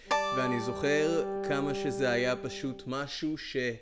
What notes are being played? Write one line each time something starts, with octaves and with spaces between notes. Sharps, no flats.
G3 D5 A5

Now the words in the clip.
ואני זוכר כמה שזה היה פשוט משהו